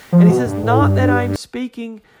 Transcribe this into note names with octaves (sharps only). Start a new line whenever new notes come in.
F3
B2
G2
A2
G2